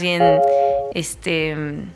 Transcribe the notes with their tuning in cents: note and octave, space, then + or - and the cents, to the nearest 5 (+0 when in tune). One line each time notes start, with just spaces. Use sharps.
G#4 +0 C#5 +10 F5 +0